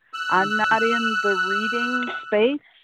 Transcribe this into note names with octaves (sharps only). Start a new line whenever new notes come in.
E6 F#6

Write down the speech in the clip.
I'm not in the reading space.